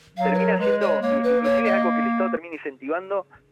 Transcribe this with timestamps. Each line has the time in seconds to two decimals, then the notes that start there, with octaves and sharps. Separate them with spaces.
0.17 F#3 F5
0.34 B4
0.39 A#4
0.59 G#3 B4
0.81 C#5
1.02 A#3 C#5
1.24 B4
1.44 C#5
1.65 D#5